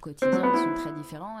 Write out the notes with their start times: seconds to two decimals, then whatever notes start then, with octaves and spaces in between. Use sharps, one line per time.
0.22 C4
0.33 F#3
0.43 B3
0.54 E4